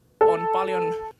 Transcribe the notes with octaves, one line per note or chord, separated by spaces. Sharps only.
A4